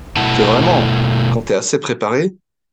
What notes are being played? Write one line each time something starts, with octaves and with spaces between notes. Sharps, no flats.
B2 A3 E4 F#5 A5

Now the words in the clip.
C'est vraiment, quand tu es assez préparé,